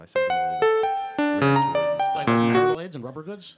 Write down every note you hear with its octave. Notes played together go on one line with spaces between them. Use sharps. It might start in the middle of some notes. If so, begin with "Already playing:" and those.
C5
F#5
A4
G5
D4
C#3
A#5
D5
G5
A#2
F#4